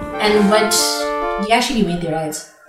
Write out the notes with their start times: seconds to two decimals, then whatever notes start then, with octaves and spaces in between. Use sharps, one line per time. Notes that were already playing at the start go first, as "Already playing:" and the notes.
Already playing: D4
0.12 A4 G5
0.34 F4
0.56 A4 F5
0.78 D4
0.99 A4 D5
1.21 F4